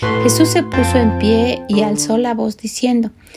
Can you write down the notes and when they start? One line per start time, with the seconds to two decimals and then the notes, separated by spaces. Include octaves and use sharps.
0.02 A2 F#4 B4 C6
0.73 F2 C4 F4 G5 A5
1.73 D3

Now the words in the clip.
Jesús se puso en pie y alzó la voz diciendo,